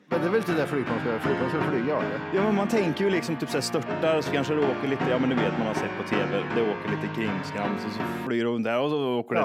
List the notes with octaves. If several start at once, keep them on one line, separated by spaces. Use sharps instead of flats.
A#2 F#3 D4
D2 D3 F3
F1 F2 D#3
F#2 F3 G#3
G#2 D#3 F#3
F#1 F2 D#3 G#3
D#2 D#3 A#3 F4
F2 F3 G#3 D4
B1 B2 A#3
A#2 F3 A#3
F#2 D3 F3 G#3 D#4
F#1 F#2 F3 G#3
A#1 A#2 G#3 D4 F4
F1 F2 D#3 F#3 B3
D#2 D#3 F#3 D4 F4
A#1 G#2 F#3
D2 D3 F#3 B3 F4
G#1 G#2 F3
G#1 G#2 D#3
G#1 F#2 D3
G#1 G#2 F#3 A#3
F#2 D3 F#3 A#3 F4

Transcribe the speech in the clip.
Men det är väl inte det flygplan ska göra? Flygplan ska flyga va? Eller? Ja, men man tänker ju liksom typ så här störtar så kanske det åker lite, ja men du vet man har sett på tv, det åker lite krimskrams och så flyr det runt där och så åker Ja.